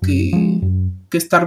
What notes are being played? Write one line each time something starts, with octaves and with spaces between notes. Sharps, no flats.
F#2
F3 G#3
F#2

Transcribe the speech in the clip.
que, que estar